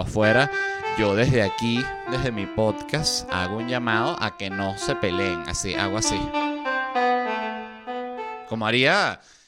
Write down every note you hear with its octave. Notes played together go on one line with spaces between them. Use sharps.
G4
G4
A4
A4
G4
F4
E4
D4
B3
C4
E4
F4
G4
F4
F4
E4
D4
D4
C4
B3
A3
B3
A4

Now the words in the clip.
afuera. Yo desde aquí, desde mi podcast, hago un llamado a que no se peleen, así, hago así. Como haría